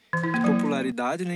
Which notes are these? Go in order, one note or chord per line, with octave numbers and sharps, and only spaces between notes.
E3
E4
A#3
F#3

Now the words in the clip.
de popularidade, né?